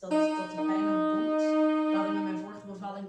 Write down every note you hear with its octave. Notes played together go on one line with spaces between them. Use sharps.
D#4
D#4